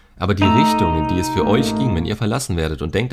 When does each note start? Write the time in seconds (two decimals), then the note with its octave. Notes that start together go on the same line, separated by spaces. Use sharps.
0.42 A2 A3 D#4 A#5 E6
0.93 C3
1.38 A1 A3 A#3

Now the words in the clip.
Aber die Richtung, in die es für euch ging, wenn ihr verlassen werdet und denkt,